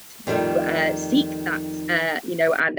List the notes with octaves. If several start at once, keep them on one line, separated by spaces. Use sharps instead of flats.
F2 D#3 G3 A3 D#4